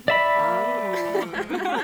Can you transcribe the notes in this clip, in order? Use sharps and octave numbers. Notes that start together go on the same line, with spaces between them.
D5 E5 B5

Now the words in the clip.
Um,